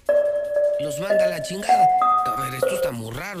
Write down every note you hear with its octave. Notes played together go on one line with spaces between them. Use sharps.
D5
D5
D#5
F#5
D#6
C5